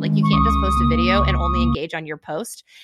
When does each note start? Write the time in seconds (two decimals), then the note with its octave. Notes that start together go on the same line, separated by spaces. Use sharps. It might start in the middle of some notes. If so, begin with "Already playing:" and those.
Already playing: D#3 G#3 C#4
0.23 C#6
0.33 C#2 D#6
0.74 C#3 A#3
1.06 D#6
1.14 C#2 C#6
1.41 D#6
1.55 C#3 A#3